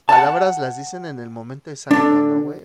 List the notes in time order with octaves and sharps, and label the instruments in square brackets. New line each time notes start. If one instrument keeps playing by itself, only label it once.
[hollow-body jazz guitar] F#5 A5
D3 D4